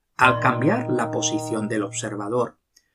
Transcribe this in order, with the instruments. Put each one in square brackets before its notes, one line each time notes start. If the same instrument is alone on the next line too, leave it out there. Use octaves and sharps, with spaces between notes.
[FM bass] A#2 [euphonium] D#3 [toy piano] D5 C6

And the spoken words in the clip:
al cambiar la posición del observador.